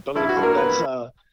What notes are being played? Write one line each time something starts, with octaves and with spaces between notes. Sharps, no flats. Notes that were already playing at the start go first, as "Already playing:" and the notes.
G2 E4
F#4
G2
A#3 A#4
B3 B4